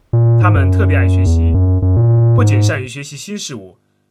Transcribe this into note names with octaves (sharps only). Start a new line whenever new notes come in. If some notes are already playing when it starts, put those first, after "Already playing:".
A#2
G#2
F#2
E2
F#2
F#2
A#2
G#2